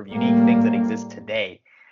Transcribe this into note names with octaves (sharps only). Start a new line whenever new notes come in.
A2 G3 A#3